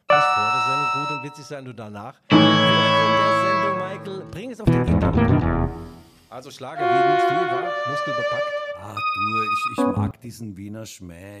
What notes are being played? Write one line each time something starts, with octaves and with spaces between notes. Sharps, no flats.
D5 F#5 A#5 E6
A2 D#3 E3 E4 C#5
B2 E3
E2 G#2
G#1 F2
D#2 A2 A#3
F#2 B2 D#3 D4
F1 E2
F4 F#4
D5
D#6
B3 C#4
G#2